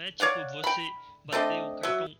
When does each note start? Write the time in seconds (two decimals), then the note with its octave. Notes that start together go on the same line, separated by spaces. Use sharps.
0.20 C#5 D5 F5 F#5
0.64 G5 B5
1.32 A3 C4 D4 D#5
1.83 F#3 E5